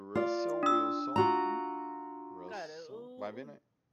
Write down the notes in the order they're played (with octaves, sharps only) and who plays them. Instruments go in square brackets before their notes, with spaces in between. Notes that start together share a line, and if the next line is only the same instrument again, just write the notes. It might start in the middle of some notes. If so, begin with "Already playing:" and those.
[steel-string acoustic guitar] F4 D5
[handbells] D4 E6
[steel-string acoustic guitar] F4 F#4 A#5